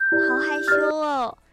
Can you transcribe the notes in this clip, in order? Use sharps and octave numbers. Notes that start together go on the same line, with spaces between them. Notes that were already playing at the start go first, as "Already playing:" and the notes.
Already playing: G6
E4 G4 D5
E4 G4 D5 F6 A6